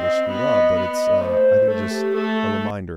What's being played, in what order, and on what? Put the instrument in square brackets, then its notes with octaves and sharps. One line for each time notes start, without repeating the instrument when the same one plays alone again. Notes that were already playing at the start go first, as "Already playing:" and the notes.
Already playing: [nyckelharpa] C4 [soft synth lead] D#5
[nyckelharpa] B3
B3
[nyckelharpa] A3 [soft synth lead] C5
[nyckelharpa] A3 [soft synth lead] A4
[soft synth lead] G4
[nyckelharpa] A3 [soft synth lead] A4